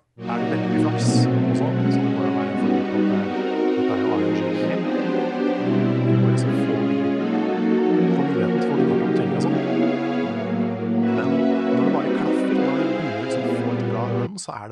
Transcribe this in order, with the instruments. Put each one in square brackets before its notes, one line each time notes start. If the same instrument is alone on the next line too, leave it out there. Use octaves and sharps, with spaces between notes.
[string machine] A#2 F#3 A#3 D#4 F#4
B2 F#3 A3 C4
G#3 C#4 F#4
G3 B3 D#4 F#4
C4 D#4 F#4 A#4
F3 G#3 C4 D#4 G#4
F#3 B3 D4 G4 C5
B2 G3 C4 E4
G#3 C#4 F4 G#4
F#3 A#3 D#4 F#4 A4
F3 A#3 C#4 F#4 A#4
C#3 F#3 A#3 D#4 G4
B3 E4 G#4 C#5 F5
A2 F#3 A#3
A#3 C#4 F#4 B4 E5
G3 C4 D#4 F#4 B4
C4 E4 G#4 C5 F5
A#2 G3 B3